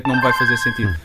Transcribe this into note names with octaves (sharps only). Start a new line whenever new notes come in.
A5
G6
C6
G6
G#6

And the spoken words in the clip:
que não me vai fazer sentido. Hum.